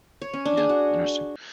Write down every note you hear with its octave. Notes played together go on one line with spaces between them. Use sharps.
C#5
C#4
D4
G#4
F#4